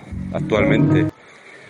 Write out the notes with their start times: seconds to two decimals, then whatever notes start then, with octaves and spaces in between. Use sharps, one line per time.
0.11 F#1
0.34 F#2 D#3
0.56 A#1 C#3 C#4
0.67 D#3 D#4
0.78 G#2 D#3 E3 D#4
0.90 D#3 D#4